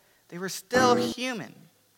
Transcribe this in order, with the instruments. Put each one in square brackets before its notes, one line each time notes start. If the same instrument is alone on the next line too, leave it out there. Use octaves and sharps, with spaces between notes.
[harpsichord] G2 B2 [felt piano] A#3 D4 E4